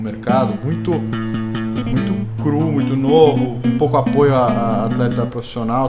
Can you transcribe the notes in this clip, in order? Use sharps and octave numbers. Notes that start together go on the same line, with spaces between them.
A2
A2 G3 A3
A2
A2
A2
A2
A2
A2
A2 B3
A#3
A2 G3 A3
A2
A2
A2
B2 B3 C#4
B2
B3 C#4
B2 C4
B3 C#4
B2
B2 A#3 C4
B2
B2 A3 B3
B2
B2 G#3 A#3
B2
B2
B2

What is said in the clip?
mercado muito muito cru, muito novo, com pouco apoio a, a atleta profissional,